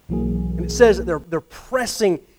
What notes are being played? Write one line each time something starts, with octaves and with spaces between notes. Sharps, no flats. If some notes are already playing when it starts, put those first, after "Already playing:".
B1 E3 F#3 A#3 G#4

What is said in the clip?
And it says that they're, they're pressing